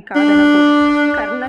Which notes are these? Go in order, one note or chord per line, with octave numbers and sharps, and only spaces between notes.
D4